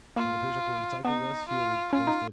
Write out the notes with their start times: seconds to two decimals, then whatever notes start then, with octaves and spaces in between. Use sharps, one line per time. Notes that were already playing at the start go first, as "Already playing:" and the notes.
0.16 A#3 F4
1.05 B3 D#4
1.48 F4
1.93 C#4 F4
2.07 D#4